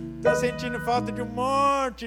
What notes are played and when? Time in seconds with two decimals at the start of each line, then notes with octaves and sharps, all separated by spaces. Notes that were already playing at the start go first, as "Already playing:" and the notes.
Already playing: C#3 E3 A#3 E4
0.25 D#2 D#3 F#3 A#3 B4 D#5
0.93 A#2 G#3 D#4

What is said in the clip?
Estou sentindo falta de um monte